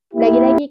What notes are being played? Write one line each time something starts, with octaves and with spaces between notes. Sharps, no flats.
A#3 E4 G4